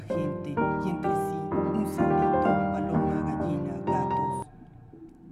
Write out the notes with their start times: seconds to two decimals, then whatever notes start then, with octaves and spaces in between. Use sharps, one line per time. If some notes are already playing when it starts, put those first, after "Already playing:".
0.10 G2 F3 C5
0.57 D#2 D#3 G3 A#4
1.04 G2 D#3 G3 G4
1.51 F2 D#3 G3
1.98 D#2 D#3 G3 F4
2.10 G4
2.22 G4
2.33 C5
2.45 G2 D#3 G3 F5
2.92 D#2 D#3 G3
3.40 G2 F3
3.87 F2 C3 G3 A#5
4.10 A#5